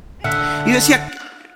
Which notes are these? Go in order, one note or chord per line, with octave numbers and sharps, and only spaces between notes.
D3 E5 F#5